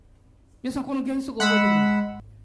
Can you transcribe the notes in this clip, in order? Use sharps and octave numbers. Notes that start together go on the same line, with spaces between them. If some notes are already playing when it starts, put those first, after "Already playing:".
G#3 F#5 B5 E6